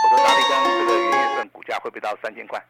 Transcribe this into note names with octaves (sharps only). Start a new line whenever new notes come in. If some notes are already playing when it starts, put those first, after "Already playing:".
Already playing: A5
C#5
A#5
C#5
F4
C#5
G#4